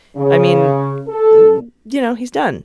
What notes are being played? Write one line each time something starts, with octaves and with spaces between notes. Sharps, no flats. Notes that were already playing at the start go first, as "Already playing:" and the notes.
C#3
A4